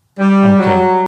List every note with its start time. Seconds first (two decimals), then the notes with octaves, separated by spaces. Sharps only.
0.19 G3
0.60 F#3